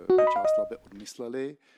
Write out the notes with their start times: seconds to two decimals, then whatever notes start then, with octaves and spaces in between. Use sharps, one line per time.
0.10 F#4
0.18 D#5
0.27 B5
0.36 F5
0.45 D#5